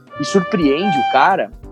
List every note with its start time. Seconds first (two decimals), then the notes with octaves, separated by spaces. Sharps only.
0.13 D5
0.81 G5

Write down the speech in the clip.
e surpreende o cara,